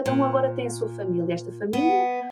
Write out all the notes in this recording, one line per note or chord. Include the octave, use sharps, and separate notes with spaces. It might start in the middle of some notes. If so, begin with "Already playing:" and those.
A#2
B3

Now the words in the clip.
cada um agora tem a sua família. Esta família